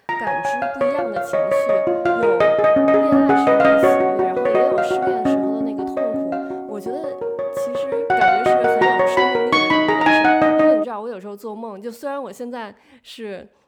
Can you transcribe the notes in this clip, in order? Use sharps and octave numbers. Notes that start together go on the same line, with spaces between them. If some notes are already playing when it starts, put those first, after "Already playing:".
F4 A#5
C#5 G#5
C#5 G#5
C#5 F5
C#5
F4 F5
C#5 F5
C#5 D#5
C#5
C#5 D#5
F4
F4 F5
A#4
G#4 D#5
G#4
D#5
C#4
D#5
G#4
C#4
G#4 F#5
B4 D#5
F5
C#4 D#5
F#4 C#5
F#4
F#4
B4
C#5
F#4 D#5
F#4
F5
F#4
F#5
F#4
C#4 D#5
F#4
C#4
F#4
C#5 D#5
C#4
F#4 F5
F#4
C#5
F#4
C#5
A#4
C#5
C#5
C#5
A#4
F#4 F#5
F#5
F#4 F5
F#4 D#5
A#4 F#5
F#4 A#5
C#5
F#4 B5
A#4
D#4 C#6
D#4 B5
G#4 A#5
A#5
D#4 G#5
D#4 F#5
D#4 D#5
D#4 D#5